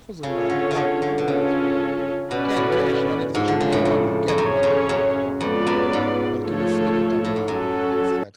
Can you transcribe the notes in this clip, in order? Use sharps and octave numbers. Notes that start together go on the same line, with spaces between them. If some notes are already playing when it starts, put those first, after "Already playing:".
C#3 C#4 F4 A4 C#5
D3
C#3
D3
D3
B2
C#3 C#4 F4 A4 C#5
B2 C#4 F#4 B4 D5
A2
G#2 F3 G#3 D4
D3
C#3
A2
F2
F2
F#2 C#4 G#4 C#5
F2
F#2
F2 G#3 B3 F4 B4 D5
F#2
G#2
F3 A3 F4 A4 C#5
A2
G#2
F#2 F#3 C#4 F#4 A4